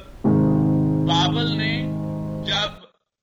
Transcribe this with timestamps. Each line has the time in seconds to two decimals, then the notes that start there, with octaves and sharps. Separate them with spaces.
0.24 G#2 C3 D#3 G#3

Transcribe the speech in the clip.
बाबल ने जब